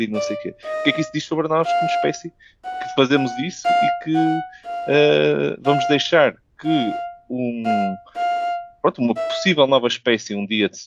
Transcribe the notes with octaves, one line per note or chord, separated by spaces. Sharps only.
D5
D#5
F5
F#5
F#5
F5
F#5
F5
F5
F5
F5
F5
E5